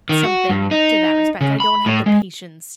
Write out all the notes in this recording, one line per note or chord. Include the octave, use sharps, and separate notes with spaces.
D#3
F#4
G2
D#4
C#3
B5
A2
G#3